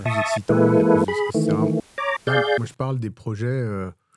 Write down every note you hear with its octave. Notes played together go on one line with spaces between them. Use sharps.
E5 A5 C#6 D#6
E3 G#3 A#3 E4 A4 B4
G#4 B5
D#3 E3 A3
C#5 A#5 D6
G#4 D5 F5 G6